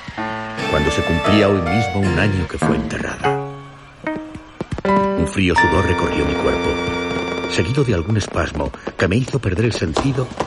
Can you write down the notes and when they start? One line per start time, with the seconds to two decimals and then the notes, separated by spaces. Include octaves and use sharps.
0.18 A2
0.58 C2 G2 G4 A4 A5
0.88 D5
1.24 D#3 F#3 D#5 E5
1.66 F5 F#5
2.03 C#2 F3 A#3 F4 A5
2.62 D#2 A2
3.24 C#3 G#4 F#5
4.07 D#4
4.85 G3 B5
5.56 F2 A#4 A#5 D6 A6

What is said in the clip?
cuando se cumplía hoy mismo un año que fue enterrada. Un frío sudor recorrió mi cuerpo, seguido de algún espasmo que me hizo perder el sentido